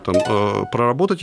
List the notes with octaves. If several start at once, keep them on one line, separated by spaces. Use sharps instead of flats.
D#5
A5
F#5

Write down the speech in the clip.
там, э, проработать